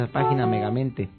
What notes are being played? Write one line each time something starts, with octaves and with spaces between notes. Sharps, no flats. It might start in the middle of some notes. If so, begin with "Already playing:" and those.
F#4 A4
F#4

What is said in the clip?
la página Megamente,